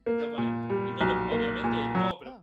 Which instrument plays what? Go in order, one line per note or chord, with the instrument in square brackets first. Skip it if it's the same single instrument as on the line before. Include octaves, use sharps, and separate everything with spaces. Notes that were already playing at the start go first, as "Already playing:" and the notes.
[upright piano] A#3
A#2
G3
B1
A#3
A#2
F#3